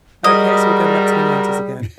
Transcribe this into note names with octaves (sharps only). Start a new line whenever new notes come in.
G3 F#4 G#4 A#4 D#5